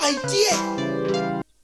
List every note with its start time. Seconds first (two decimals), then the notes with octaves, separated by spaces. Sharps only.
0.03 D5
0.10 C#5
0.17 C5
0.24 C#3 B4
0.51 E3 G3 C5
0.78 C#3 D5
1.05 E3 G3
1.14 F5